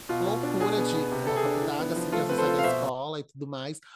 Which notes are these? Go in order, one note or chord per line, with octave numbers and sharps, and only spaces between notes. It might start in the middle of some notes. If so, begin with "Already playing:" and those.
B2 F4
B2
D4
B2 G#4
B3
B3
C3
C3 A4
G#4
D4
E4
B3
F3
A3 F4 A4
C4 B4
A4 C5
F4
F5
B2 C5 E5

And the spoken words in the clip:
loucura de uma É. faculdade, assim que você sai da escola e tudo mais.